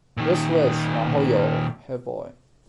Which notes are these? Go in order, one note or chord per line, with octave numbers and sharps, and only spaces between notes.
A#2 D#3